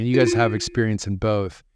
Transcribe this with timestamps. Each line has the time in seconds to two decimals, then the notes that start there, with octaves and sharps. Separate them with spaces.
0.14 F4
0.20 E4
0.27 F4